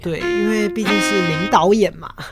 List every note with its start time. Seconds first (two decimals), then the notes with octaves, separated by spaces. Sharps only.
0.20 F4
0.81 C4 D#4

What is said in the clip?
对，因为毕竟是名导演嘛，